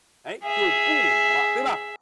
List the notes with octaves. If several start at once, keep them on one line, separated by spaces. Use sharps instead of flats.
G#4 E5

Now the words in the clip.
哎，就不能了，对吧？